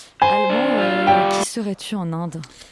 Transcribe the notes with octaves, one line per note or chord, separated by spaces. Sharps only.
C5 G#5
D4
F4
G3 G5